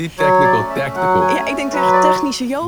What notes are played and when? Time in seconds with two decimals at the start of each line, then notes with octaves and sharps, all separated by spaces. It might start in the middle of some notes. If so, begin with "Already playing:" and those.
0.18 F#3 C#5
0.44 D5
0.57 A3 C#4
0.70 E5
0.95 F#3 F#5
1.21 G#5
1.34 A3 C#4
1.73 F#3 B4
1.93 D5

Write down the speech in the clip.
niet technical, tactical. Ja, ik denk tegen technische yoga.